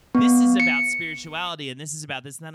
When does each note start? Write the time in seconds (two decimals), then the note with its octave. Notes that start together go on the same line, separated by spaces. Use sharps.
0.15 B3
0.60 C#7